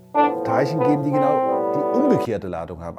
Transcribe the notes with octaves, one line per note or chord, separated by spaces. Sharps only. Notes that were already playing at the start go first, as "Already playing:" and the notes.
A2 D3 F3 B3 D4
C4
B3
C4
A2 G3 B3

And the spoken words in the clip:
Teilchen geben, die genau die umgekehrte Ladung haben.